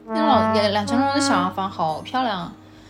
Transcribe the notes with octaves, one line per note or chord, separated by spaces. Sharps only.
A3
C#4